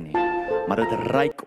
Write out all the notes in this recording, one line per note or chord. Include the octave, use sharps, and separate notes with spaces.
F4 A5
A4 C5
F4 A#5
A#4